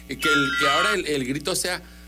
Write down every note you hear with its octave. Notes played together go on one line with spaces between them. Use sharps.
F6 C#7 E7 F#7
G#6
G6 B6
D#6 F6 C#7 F#7 G7
C#6 F6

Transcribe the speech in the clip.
que, el, que ahora el, el grito sea